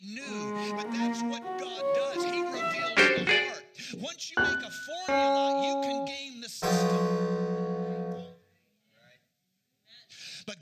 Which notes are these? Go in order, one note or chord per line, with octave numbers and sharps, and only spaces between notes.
G#3
A#3
F#4
C#5
F4
E5
C#4 D4 F#4 G4 A4 C5
F#4 G#4 D5
F#6
C#4
B1 B2 F3 G5 D#6